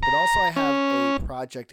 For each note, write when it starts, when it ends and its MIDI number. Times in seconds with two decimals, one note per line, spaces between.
0.03 0.49 82
0.56 1.17 61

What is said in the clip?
But also, I have a project